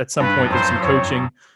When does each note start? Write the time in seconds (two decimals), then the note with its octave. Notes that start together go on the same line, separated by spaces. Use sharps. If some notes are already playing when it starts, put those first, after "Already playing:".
0.20 G2 B4
0.46 F2
0.50 F#2 C5
0.75 F#2
0.82 F2 C#5